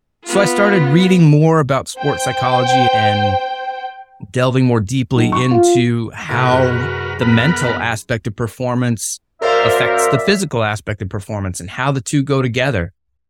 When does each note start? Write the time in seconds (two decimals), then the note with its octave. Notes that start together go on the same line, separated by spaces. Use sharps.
0.24 B3 F4
1.98 C5 G5
5.15 B1
5.32 C#6
5.51 F4
6.29 A2 C3 F#4 A#4 B4
6.49 F#2 G#4
7.21 B3 A#4 A#5 B5 F#6
9.42 F#2 A#4 C5 D5 E5 F5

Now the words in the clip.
So I started reading more about sports psychology and delving more deeply into how the mental aspect of performance affects the physical aspect of performance and how the two go together.